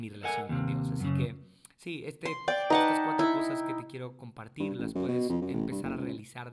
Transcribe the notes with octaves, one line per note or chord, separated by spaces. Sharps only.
A4 A#4 D#5 F#5 G#5
D#2 C3
F#2 C#3
C6
D5 G5
D#4 B4 F#5 A5
E4
G2
A1
F#2
B2
F2
F#2
A1
G2
F#1
C#2